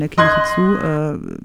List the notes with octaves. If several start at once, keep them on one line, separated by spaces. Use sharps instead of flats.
D#5 C6 F#6 G#6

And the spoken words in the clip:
der Kirche zu, äh,